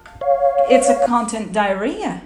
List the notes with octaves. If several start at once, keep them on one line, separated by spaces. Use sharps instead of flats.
C#5 F5